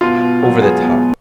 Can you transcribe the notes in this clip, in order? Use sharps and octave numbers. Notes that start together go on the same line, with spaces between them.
B2 F4
B2
F#3
B3 G#4
B2